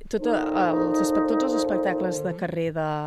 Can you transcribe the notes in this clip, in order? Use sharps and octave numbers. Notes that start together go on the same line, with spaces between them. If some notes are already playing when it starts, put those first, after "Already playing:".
A#2 D#4 A4 C5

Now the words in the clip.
Tot, els, tots els espectacles uh -huh. de mhm. carrer de,